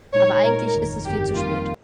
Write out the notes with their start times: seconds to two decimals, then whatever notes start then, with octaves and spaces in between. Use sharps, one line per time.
0.14 A#2 G#3 D#4 C#5
0.44 A#2 G#3 D#4 A#4
0.75 G1 F2 D#3
1.06 G1 F2 D#3 G4
1.36 F2 D#3 G3 A#3 F4